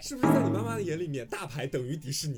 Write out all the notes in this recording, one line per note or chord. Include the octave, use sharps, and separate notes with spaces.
A2 D#3 G#3 A#3 C#4 E4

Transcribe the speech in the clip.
是不是在你妈妈的眼里面，大牌等于迪士尼？